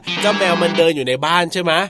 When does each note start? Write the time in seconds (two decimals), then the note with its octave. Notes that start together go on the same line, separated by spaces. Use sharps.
0.08 F3
0.17 E3 G3 D4 G4 A#4
0.48 G3 D4 G4 A#4
0.74 E3